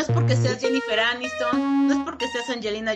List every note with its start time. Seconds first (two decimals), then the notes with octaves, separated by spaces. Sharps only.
0.09 A#2
0.64 A#4
1.24 D#5
1.53 C#4
2.20 A#5